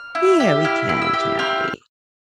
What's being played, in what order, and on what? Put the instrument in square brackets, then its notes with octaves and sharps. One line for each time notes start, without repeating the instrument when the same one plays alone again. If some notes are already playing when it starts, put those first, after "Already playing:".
Already playing: [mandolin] F6
E4
G4
E4 F6
E4
E6
G4
C4 F6